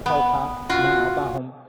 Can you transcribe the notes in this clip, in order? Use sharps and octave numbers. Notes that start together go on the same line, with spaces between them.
B3
F4 F#4